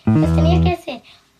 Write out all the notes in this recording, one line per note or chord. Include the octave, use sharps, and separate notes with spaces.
A2
D#3
E2